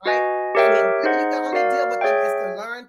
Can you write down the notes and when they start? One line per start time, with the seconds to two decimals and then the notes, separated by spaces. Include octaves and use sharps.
0.06 F#4 B4 D#5 G#5
0.55 G4 A#4 C#5 E5 G5
1.03 D#4 G#4 C5 D#5 F#5
1.53 F#4 A#4 D5 F5
2.01 G#4 C#5 E5 G5